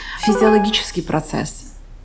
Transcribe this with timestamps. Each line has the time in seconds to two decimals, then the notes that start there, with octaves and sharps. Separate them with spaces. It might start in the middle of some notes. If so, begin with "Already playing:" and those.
0.23 G#5
0.29 G4
0.35 B4
0.41 G4
0.47 G#5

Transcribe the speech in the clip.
физиологический процесс?